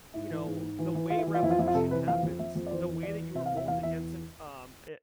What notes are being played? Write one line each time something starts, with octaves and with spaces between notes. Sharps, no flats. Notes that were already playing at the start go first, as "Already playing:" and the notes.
G#2 E4
E3
G#2
G#2
E3
E3
E3 F4
E4
E3
F4
F2 E4
F4
F2 E4
F4
C3 A4
E3 B4
F2 F5
F2
F2 E5
F2
D5
E3 C5
E2
E3 D5
E3
C3 E5
F5
E2 E5
E2 F5
E2 E5